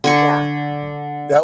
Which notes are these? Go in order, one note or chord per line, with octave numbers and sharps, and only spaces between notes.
D3 G#5 C#6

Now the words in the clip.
Yeah. That